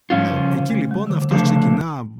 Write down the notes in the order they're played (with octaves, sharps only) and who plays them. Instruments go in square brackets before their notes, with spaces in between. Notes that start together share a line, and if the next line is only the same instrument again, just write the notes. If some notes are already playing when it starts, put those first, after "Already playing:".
[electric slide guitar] F3 C#4 F4 [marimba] G3
[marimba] C#3
D3
A3
G3
E3
D3
D3
[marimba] C#3 [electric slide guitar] F3 A3 D4
[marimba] C#3
D3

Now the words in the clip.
Ναι. Εκεί λοιπόν αυτός ξεκινά